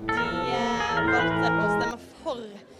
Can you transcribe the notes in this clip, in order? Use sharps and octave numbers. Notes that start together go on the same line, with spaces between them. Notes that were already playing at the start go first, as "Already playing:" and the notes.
Already playing: A2
E2 A4
A#4
F3 A4
C3
A#3
E2
E2 G#4
A4
A2 A#4
E3 C5
B4
A2 A#4
E3
G#3
A2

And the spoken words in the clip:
De eh, valgte å stemme for